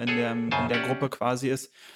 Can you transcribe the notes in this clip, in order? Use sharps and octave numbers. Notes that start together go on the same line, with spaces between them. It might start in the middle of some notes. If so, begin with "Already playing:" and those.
G#4 A4 C#5 F#5 G#5
F#2 C#3 C5 G#5 A5
C#4 G4 D5 E5 F#5